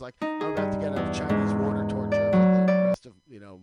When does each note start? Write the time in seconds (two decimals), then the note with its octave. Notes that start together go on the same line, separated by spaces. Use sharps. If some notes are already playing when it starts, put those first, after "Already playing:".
0.22 D#4
0.41 G#4
0.57 G2
0.96 E2
1.29 G#2
2.12 D5
2.33 F#3
2.68 D5